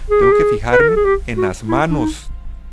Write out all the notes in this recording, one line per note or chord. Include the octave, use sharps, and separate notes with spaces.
G#4
G4
G#4
B4
A#4
A4
G#4
G4
F#4
E4
D4
D#4